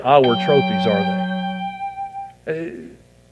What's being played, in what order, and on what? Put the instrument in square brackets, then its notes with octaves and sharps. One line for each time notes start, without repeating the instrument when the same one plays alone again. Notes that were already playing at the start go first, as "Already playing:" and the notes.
[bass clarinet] F#3 [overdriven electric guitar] G5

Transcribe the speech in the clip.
our trophies, are they? Uh,